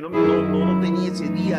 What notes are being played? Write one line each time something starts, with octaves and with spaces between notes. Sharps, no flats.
F#2 D#3 F#3 E4 G#4
E4
F#2 E3 A3 D#4